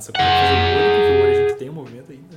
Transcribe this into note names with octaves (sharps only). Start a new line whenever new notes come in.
G#4 F#5